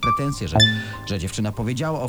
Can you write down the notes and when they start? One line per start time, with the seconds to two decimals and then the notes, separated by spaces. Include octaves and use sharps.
0.03 D6
0.55 A2 A6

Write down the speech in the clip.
pretensje, że, że dziewczyna powiedziała o